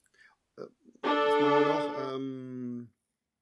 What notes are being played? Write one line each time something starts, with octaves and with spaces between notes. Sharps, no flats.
D4 A4